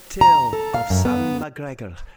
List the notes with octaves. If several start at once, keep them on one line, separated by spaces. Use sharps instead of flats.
A#5
A4
F5
F#2
B3